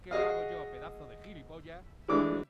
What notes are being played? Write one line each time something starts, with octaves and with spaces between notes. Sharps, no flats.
F#4 G#4 D#5 F5
E3 G#3 A3 D4 D6